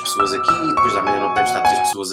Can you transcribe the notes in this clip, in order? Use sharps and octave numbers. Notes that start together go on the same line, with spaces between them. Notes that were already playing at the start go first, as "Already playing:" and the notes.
Already playing: D6
E6
E6
C#6
G#5
F#5
G#5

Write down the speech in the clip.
pessoas aqui, depois de amanhã não podemos estar três pessoas